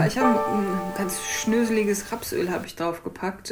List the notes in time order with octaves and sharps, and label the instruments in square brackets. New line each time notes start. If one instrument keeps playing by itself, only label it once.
[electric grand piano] A4 D5 G5 D6